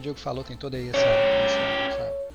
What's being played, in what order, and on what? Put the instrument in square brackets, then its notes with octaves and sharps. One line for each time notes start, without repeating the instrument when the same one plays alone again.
[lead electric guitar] C#4 G4 [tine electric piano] C#5